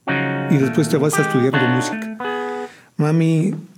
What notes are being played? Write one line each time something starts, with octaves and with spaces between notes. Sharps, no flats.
C#3 F3 F#3 C#4 D#4 F#4
A#2 A3
G#3 G4
D4 D#4 F4 F#4 A4 C#5
A3
B3 G#4